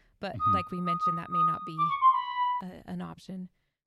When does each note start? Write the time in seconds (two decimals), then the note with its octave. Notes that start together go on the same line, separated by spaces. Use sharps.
0.39 D#6
0.84 D#6
1.00 D#6
1.31 D#6
1.77 D6
1.88 C#6
2.00 C6
2.12 B5